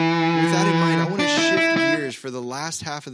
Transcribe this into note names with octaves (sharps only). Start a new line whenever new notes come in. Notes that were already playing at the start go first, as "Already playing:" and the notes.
Already playing: E3
D4
E4
E4
E4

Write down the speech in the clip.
And with that in mind, I want to shift gears for the last half of